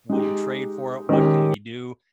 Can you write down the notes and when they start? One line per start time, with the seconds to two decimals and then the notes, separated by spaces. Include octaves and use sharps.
0.09 G#3 D#4 G4
1.09 D#3 G#3 C#4 G4